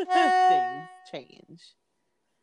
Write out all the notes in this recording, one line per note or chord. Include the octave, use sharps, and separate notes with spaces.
F#4